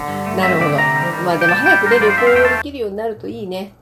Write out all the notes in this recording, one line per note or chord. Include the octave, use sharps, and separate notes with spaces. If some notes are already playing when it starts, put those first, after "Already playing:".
Already playing: D3
G2
A3
C4 E5
D3 D5
C3 A#5
G3
G3
G3
G5
A#2 A5
G3 G5
G2 A#4
C5
F3 D5
C5
C4 E5
F5
A3 G5
A5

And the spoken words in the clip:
なるほど、うん。まあでも早くね旅行できるようになるといいね。